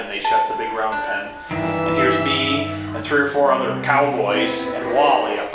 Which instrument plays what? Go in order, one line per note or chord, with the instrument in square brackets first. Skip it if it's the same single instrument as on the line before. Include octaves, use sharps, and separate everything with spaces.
[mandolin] A5
D4
[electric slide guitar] G2 D#3 [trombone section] E3 [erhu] E5
[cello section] C3 G3
B3 C4 E4 B4
D#4 G4 G#4 A#4 B4 C#5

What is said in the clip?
and they shut the big round pen. And here's me and three or four other cowboys and Wally up